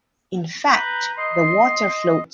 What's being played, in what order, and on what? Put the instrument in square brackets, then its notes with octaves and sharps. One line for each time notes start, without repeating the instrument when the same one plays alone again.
[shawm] B4 [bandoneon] A#5 G6
[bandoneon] D#5 [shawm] C6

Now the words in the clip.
In fact, the water flowed